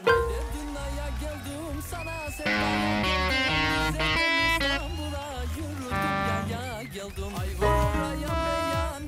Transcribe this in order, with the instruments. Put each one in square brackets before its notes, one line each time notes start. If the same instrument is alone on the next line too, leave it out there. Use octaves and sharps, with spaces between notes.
[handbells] A#4 B4 C6 G6
[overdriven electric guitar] G#2
F#3
C4
D#3
D#3
E4
C#4
[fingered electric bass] D2 G2 [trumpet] G3
[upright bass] B1 [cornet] G#3 [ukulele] G#4 D#5 B5
[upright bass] E2 [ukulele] D#4
[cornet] E4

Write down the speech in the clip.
Haydi dünyaya geldim sana sevdaya geldim. Rize'den İstanbul'a yürüdüm yaya geldim. Ay vurur ayan beyan